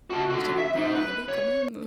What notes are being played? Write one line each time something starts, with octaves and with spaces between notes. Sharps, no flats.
F#4 A5
D3 F#4
E5
D#4 C5
B4
C#5